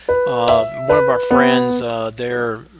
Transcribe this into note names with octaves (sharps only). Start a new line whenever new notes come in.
B4
E5
B4
B3